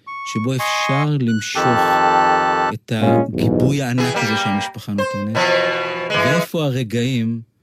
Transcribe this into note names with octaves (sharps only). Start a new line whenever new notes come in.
C#6
D#5 G#5 C6 C#6
F#6
F2 D#3 G4 A4 A5 F#6
G2 A#2 G#3 C#4 F4
B1 E2 G#2
E3 G#4
G3 A#3
C5
B2 E3 F3
E3 G#3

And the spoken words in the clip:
שבו אפשר למשוך את הגיבוי הענק הזה שהמשפחה נותנת, ואיפה הרגעים